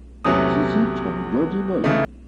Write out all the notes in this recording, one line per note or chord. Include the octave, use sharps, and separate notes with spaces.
E2 C3 F#3 A3 C#4 D#6
C#3 E3 A3 D#4